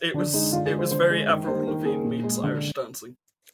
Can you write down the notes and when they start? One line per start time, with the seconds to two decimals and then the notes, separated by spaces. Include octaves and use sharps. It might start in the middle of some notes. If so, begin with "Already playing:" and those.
0.14 D3 D4
0.34 G#3 D#4
0.52 D3 F4
0.66 G#4
0.72 G#3
0.79 C5
0.91 D3 C5
1.10 G#3
1.29 D#3
1.47 G3 A#3 C5
1.67 D#3 A#4
1.85 A#3 G#4
2.04 A#2
2.23 G#3
2.43 D3